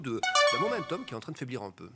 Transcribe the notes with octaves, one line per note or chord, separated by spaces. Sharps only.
F#5
D5
C#6